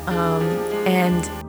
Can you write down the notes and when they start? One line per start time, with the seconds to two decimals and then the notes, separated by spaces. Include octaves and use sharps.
0.10 D4 G#4
0.41 F3
0.71 G#3
1.02 D4